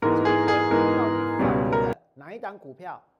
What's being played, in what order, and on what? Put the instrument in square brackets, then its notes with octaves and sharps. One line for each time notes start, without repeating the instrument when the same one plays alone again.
[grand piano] G#2 E3 G#3 B3 A#4
G#4
G#4
G#2 E3 G#3 B3 A#4
C#2 B2 G3 C#4
A#4